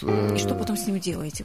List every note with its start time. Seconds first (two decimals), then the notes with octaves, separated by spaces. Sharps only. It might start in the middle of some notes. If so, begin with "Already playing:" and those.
0.09 G4
0.16 A3
0.24 F4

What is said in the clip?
Э, и что потом с ним делаете?